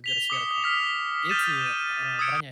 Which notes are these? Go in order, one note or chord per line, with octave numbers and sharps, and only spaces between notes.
B6 F7 G7
D6 D#6 C#7
F6 B6 G7
F6 G6 A6 D#7 E7
D#7
D#6 E6 G#6 C#7 D7